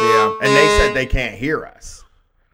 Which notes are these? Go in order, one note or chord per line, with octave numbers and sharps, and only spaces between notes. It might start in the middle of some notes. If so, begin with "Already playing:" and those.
Already playing: A3
G#3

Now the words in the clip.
Yeah. And they said they can't hear us.